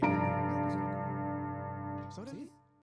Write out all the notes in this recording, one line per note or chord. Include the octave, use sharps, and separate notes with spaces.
F1 G2 A#5 D7